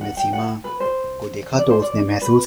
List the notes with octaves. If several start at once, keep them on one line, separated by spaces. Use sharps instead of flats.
F#5
G5
F#5
B4
C5
D5
C5
D5
B4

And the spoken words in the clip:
में सीमा को देखा तो उसने महसूस